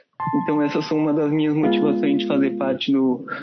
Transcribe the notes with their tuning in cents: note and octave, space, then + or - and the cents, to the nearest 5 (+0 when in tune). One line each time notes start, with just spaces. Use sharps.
A5 +0 C6 +0
G#3 +5 B3 -20 F4 -10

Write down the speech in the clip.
Então essas são uma das minhas motivações de fazer parte do,